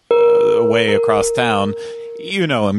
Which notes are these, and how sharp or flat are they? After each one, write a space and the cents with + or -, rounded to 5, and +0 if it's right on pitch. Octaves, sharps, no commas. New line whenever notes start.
A#4 +25
A#4 -5